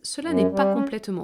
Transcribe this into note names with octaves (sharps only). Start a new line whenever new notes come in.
F#2
G3
C#4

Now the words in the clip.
cela n'est pas complètement